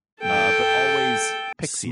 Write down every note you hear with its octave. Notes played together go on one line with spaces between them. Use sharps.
A4 G5